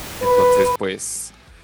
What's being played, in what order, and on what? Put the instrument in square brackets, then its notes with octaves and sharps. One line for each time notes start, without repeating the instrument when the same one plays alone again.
[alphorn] B4